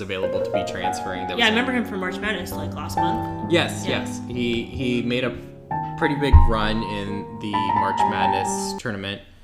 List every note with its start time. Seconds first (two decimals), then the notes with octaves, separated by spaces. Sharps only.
0.23 A#2 C5
0.32 C#5
0.40 A#4 C5
0.54 D#5 F5
0.69 A#3
0.84 F#5 G#5
1.15 C4
1.60 F#2
2.06 G3
2.52 G2
2.97 E3 G5 A5
3.43 G#2
3.88 B3
4.34 F#3
4.79 C#3
5.26 F3
5.71 D#3 G5 A5
6.01 G#5 A#5
6.16 D#3
6.32 A#5 C6
6.62 A#3
7.07 A#3
7.53 A2 A5 B5
7.69 A#5
7.76 A5 B5
7.99 G3 G#5 A#5
8.22 G5 A5
8.44 G3